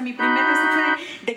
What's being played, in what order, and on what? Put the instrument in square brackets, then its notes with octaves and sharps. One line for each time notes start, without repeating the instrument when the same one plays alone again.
[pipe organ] D#4 F#4 B5 G6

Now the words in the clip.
mi primer gesto fue de,